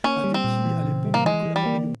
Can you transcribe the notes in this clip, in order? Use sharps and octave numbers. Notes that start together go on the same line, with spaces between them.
A#3 C#4
G3
C4
A#2
E3
C#3
G3
A#3
E3 G#3
E3
G3
A#3